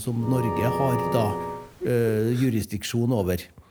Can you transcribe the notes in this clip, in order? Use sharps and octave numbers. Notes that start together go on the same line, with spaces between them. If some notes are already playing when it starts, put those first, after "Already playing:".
F2 B2 G#4 D5 A#5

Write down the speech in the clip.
som Norge har da eh, jurisdiksjon over.